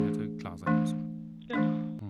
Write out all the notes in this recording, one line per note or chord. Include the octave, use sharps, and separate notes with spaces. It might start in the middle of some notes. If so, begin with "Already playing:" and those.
Already playing: E3 A3 D4 G#4
E3 A3 D4
E3 A3 D4